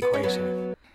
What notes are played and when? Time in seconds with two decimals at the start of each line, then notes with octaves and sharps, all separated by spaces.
0.02 B3
0.14 C#4
0.23 F#3 B3